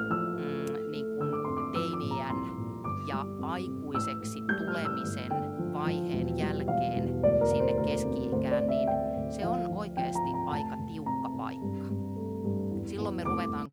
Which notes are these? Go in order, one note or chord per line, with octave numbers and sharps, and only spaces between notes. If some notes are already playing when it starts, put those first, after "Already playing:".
Already playing: A1 A3 F6
F3 E6
A3
A3
A3
D3 E6
D6
F2 C6
D6
F3 E6
D6
A#2
A#5
C2 C6
A#2
G1 D6
G3
F2
C3
A1 E6
A2
G3 G6
F6
A2
E6
G1
D3 G5
F3
F3
E1
G3
E1 F5
E1
D2 D5
A#4
D2
C5
D2 A#4
C3
D2 C5
D5
D2
E5
D2 G5
D2
F3 F5
F3
F3 G5
A#5
C3
A#5
F1 A5
F1
C3 A#5
C3
G2
G2
A3
G2
E2
E2
F1 D6